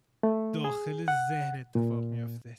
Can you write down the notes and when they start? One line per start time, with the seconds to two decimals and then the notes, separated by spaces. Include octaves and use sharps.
0.23 A3
0.64 G#4
1.08 F#5
1.75 A#2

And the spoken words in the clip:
داخل ذهن اتفاق میافته.